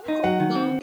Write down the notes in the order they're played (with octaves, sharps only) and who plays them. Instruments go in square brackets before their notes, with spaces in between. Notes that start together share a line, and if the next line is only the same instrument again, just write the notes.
[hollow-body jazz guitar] D#4
[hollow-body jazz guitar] F#3 [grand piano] F#5
[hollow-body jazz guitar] D#3
C4